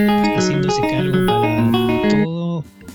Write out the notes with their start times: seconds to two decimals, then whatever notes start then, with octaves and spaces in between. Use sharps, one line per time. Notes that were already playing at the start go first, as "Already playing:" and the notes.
Already playing: G#3
0.09 G#4
0.24 D#4
0.38 F#3
0.54 F#3
0.69 G#4
0.83 D#4
0.99 F#3
1.14 F#3
1.28 G#4
1.43 D#4
1.58 A#2
1.74 F#4
1.89 D#4
2.04 G#3